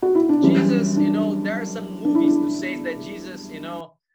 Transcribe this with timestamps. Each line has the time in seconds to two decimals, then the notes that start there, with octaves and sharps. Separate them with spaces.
0.02 F#4
0.15 E4
0.29 D4
0.43 F#2 E3 G3 C#4
0.97 D4
2.05 D4
2.15 E4
2.24 D4